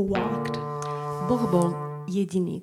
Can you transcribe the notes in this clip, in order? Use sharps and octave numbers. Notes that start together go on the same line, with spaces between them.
A2
A#2 D3